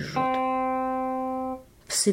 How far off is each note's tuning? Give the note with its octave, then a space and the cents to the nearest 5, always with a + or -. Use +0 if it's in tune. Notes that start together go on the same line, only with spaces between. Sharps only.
C4 -15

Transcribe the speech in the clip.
жжет. Псы